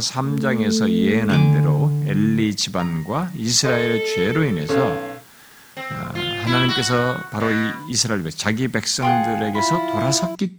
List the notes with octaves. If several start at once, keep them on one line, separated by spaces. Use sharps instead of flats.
A3
D3 G#5 D6
A#5
A4 D#5 C6
B1 C#4 A4 F5
C4
F4
E4
F#4
B2
F4 G#4 F#5 G5 C6
E4 F4 B5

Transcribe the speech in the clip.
3장에서 예언한 대로 엘리 집안과 이스라엘의 죄로 인해서 어, 하나님께서 바로 이 이스라엘 백 자기 백성들에게서 돌아섰기